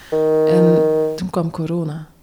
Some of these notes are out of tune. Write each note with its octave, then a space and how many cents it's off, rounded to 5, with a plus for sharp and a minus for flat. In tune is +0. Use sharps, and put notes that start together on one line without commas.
D#3 +10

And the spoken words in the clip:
En toen kwam corona.